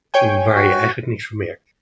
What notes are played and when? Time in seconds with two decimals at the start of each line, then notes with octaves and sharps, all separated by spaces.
0.14 C#5 G5 G#5
0.55 F#4